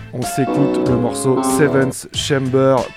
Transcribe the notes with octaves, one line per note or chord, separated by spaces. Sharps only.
F5
B1 C#4
G#3
C3
E2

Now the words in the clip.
On s'écoute le morceau Seventh Chamber,